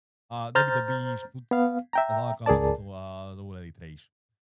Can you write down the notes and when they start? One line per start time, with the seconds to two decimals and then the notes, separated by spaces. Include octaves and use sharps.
0.55 C5 A#5 F6 G6 A6
1.51 B3 F5
1.93 E5 G5 A#5
2.46 C#2 G#4 A#4 D5 A5